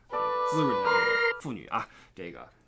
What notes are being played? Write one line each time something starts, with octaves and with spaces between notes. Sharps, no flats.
A4 B4 D5 D6
A#4 A#5 C6 F6